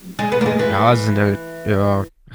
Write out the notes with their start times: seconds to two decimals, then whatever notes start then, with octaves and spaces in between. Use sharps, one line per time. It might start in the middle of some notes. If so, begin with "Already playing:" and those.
0.19 G#3
0.32 B3
0.41 A#3
0.46 G#3
0.59 E3